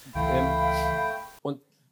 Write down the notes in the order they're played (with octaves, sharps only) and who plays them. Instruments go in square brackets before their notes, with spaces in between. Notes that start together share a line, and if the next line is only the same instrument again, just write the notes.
[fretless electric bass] C#2 E3 [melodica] A3 G5 [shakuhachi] F5 [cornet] B5